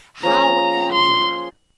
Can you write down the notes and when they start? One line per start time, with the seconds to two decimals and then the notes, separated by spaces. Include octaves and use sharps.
0.23 F3 A#3 C#4 G#4 A#5
0.92 C6